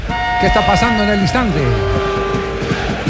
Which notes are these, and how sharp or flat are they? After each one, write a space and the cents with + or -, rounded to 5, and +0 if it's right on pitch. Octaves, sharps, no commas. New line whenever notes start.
F#5 -45 A#5 +0
G#3 +0 G4 +0